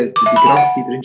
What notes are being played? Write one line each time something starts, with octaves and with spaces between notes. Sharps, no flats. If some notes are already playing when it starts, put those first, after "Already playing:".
D6
E5
B5
G#5
F#5